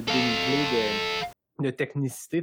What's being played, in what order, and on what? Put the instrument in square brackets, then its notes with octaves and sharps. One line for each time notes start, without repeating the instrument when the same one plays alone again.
[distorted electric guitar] A4 F5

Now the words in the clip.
dénivelé, de, de technicité.